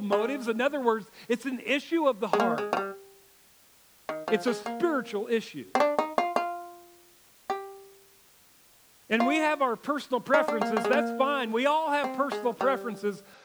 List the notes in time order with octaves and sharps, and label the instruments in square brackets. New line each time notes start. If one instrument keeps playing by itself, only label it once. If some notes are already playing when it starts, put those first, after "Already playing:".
[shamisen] G#3
G#3
A#3
G#3
F3
G3
D#3
F3
G#3
A#3
C4
D4
D#4
F4
F4
G4
F4
D#4
D4
A#3
A#3
G#3
A#3
C4
G#3
G3